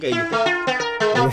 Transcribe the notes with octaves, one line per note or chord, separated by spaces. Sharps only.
E4
A3
F4
B3
A#4
G#3
A#3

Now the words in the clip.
kayak gitu. Ya,